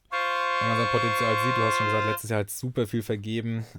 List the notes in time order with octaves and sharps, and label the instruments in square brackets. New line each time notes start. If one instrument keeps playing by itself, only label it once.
[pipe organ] F4 C5 [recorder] C#6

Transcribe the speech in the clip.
wenn man sein Potenzial sieht, du hast schon gesagt, letztes Jahr hat super viel vergeben.